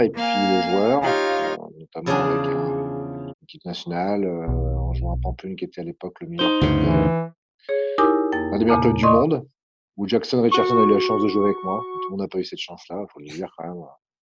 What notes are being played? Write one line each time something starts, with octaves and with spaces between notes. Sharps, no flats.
A#3 F5 G#5
D#4 F4 G4 C#5 F5
E2 C#3 F3 D4 G#4
B1
D#4 C5
D2 G2 C#3
E3
G#4 C#5
D#4 E4 G4 A#4 G#5 D6
F2 A#3 G5 A6
E2 A#2 C#3 A#3
D5 D#5 C6 C#6 D#6
F#4 C#6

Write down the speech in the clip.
Et puis le joueur, euh, notamment avec un, une équipe nationale, euh, en jouant à Pamplune, qui était à l'époque le meilleur club du monde, où Jackson Richardson a eu la chance de jouer avec moi. tout le monde n'a pas eu cette chance-là, il faut le dire quand même.